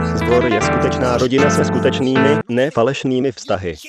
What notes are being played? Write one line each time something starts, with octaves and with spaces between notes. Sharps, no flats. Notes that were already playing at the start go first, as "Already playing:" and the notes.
Already playing: E2 E3 A3
E4
F4
E4
F4
E2 D3 G3 G4
G2 F3 A3 A4
A2 E3 A3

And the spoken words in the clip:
Zbor je skutečná rodina se skutečnými, ne falešnými vztahy.